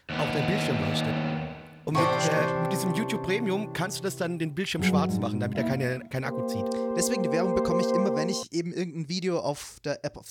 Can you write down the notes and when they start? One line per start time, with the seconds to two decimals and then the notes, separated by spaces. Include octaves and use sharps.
0.10 D#2 B3
1.95 C3 E3 C#4 D4 C5 G5 C#6
4.78 G2 F#3 F#4 G#4
5.08 G#2
5.55 A#3 C4 E4 E5 F5
6.22 A#3 G4 C5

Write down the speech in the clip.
auch dein Bildschirm leuchtet. Und Ja, mit, der, mit diesem YouTube Premium kannst du das dann den Bildschirm schwarz machen, damit er keine, keinen Akku zieht. Deswegen die Werbung bekomme ich immer, wenn ich eben irgendein Video auf der App, auf